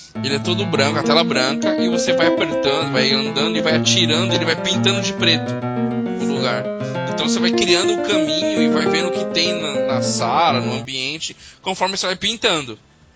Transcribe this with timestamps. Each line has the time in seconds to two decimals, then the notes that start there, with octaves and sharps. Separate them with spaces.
0.15 A2
0.30 A2
0.44 A2
0.60 E3
0.74 A2
0.89 E3
1.04 A#3
1.19 A#3
1.34 D#4
1.48 A#3
1.63 D#4
1.78 A#3
1.92 C4
2.07 C4
2.23 E4
2.37 E4
2.51 C4
2.66 G#4
2.81 C#3
2.96 A3
3.10 A3
3.25 E3
3.39 A3
3.55 C4
3.69 A#2
3.84 A#2
3.99 A#2
4.13 A#2
4.29 F3
4.44 F3
4.58 G3
4.73 A#2
4.88 G3
5.03 G3
5.17 A#2
5.32 B3
5.46 B2
5.62 B2
5.76 A#3
5.91 A#3
6.06 F#3
6.20 A#3
6.36 C3
6.50 G#3
6.65 G#3
6.80 C3
6.95 F3
7.09 G#3
7.24 A#3
7.39 A#3
7.53 F4
7.68 F4
7.83 F4
7.98 D4
8.12 D#4
8.27 D#4
8.42 D#4
8.57 A#3
8.71 G3
8.86 G4
9.00 C4
9.15 G#3
9.31 C4
9.45 G#3
9.60 G#3
9.74 C4
9.89 A#2
10.04 A3
10.19 F3
10.34 F3
10.49 A#2
10.63 A3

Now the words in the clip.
Ele é todo branco, a tela branca, e você vai apertando, vai andando e vai atirando, ele vai pintando de preto o Sim. lugar. Então você vai criando o caminho e vai vendo o que tem na, na sala, no ambiente, conforme você vai pintando.